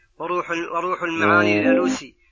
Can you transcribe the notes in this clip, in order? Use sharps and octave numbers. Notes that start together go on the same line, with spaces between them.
G#2
C4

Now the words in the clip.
وروح, وروح المعاني للألوسي